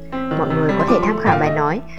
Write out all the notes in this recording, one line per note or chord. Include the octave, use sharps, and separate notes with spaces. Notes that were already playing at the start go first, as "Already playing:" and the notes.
C4
D#3
C3
G3
C6
F3 D6
C6
A3
A#2 G5
F5
A3 D#5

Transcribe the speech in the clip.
mọi người có thể tham khảo bài nói